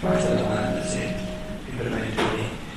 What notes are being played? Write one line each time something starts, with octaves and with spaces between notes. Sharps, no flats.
E2 F#3 G#3 D#5 F#5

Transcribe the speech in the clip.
questa domanda se mi permette di